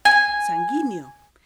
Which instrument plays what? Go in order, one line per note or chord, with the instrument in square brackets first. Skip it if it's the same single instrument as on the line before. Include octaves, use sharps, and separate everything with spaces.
[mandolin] G#5